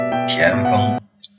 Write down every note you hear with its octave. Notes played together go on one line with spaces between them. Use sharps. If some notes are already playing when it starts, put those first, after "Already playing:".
Already playing: B2 D5 E5
B2 G5
E5
B2
F#5